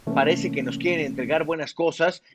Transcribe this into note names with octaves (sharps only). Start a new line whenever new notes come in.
C3 E3 A3 A#3 C#4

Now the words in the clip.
Parece que nos quieren entregar buenas cosas.